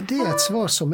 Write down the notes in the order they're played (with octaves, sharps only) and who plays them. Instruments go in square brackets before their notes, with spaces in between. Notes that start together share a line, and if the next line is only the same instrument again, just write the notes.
[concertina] E4
B4
D5